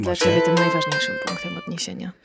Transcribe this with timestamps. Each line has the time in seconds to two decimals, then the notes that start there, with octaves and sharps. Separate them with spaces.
0.21 C4 E4 A4 B4
0.57 C5
0.92 C5
1.27 D5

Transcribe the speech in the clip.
dla ciebie tym najważniejszym punktem odniesienia?